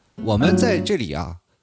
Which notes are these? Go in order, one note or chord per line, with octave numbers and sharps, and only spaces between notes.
A3 B3
G2 F#3 G#3 A3 B3 F4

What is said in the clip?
我们在这里啊，